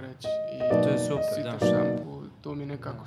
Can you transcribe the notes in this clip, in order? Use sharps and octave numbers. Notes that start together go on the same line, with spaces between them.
D#5
D#5
B2 F#3 A#3 D#4 D5
D#5
B2 F#3 A#3 D#4 D5